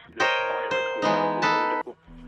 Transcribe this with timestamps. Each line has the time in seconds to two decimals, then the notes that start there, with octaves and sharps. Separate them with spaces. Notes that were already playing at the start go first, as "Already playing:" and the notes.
0.20 A#4 C5 C#5 D#5 G5
0.71 C5
1.02 E3 G#3 B3 D#4
1.42 D#4 A4 B4 A5